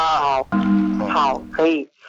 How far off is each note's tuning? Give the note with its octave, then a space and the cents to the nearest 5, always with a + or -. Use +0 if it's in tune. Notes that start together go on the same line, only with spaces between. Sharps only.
G3 +0 B3 -45 D#4 +0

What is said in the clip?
好，嗯好，可以。